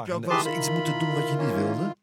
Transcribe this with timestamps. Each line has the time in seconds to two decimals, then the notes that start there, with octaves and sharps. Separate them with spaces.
0.30 D#3 E4 G4 G#4 B4 A5 C6
0.45 F4 A#4 B5
1.38 E3 A#3 C#4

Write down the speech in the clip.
Mhm. Heb je ook wel eens iets moeten doen wat je niet wilde?